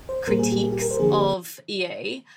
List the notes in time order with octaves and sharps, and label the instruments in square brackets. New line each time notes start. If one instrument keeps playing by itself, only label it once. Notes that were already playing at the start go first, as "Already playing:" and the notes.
[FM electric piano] C5
A#2 G3 A#3 A#4
G#4
G4
G#4
G4
A#4
C5
A#4
D3 F3 A#3 G#4
G4